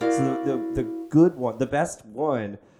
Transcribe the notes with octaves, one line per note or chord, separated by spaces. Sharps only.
E4 F#4 A#4 D5 F5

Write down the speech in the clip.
So the, the the good one, the best one.